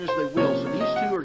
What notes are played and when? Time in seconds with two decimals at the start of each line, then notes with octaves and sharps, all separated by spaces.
0.08 C5
0.36 C3 F3 A#3 C#4 C#5
0.66 C#5
0.81 D#5
0.96 F#5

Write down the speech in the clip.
as they will. So these two are